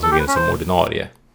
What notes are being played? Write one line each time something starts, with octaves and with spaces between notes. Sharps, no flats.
A4
G4
B4
C#4
C5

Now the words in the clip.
såg in som ordinarie.